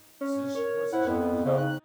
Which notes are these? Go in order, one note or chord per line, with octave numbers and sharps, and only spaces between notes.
C#4
A#4 C#5
E4 C5 F#5
F2 B3 E4
C#3 C5
D#4 F#6